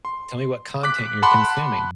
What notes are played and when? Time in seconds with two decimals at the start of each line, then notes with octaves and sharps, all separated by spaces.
0.05 C6
0.83 D6 F#6 B6
1.22 F#5 A5 B5 C6 D6 F#6